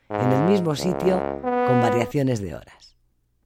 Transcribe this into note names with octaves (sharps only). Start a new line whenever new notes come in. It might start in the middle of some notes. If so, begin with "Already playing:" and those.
G#2
C#2
B3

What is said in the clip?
en el mismo sitio, con variaciones de horas.